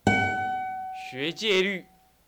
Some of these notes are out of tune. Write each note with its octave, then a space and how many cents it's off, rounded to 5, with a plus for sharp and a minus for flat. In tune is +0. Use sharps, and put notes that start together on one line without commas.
F#5 +30